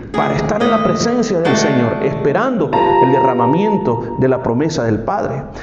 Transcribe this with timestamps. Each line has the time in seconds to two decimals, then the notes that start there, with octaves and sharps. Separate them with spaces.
0.14 D2 G#4
0.60 D#2 A3 D#5
1.45 D#3 G#3 A3 F#4 D5 A5
2.73 F4 G4 B4 A5 A#5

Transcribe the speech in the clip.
para estar en la presencia del Señor, esperando el derramamiento de la promesa del Padre.